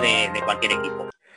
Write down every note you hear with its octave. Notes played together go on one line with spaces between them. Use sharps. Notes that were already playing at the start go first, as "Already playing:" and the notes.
Already playing: F2 C3 F3 C5 D#5
F5
C5
C3 G#3 C4 A#4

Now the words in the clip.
de cualquier equipo.